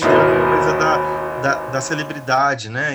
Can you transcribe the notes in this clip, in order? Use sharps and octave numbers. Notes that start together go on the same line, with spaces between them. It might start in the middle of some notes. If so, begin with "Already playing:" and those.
G#1 D#2 B2 E4 A#4 D#5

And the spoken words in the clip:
entendeu a coisa da, da, da celebridade, né?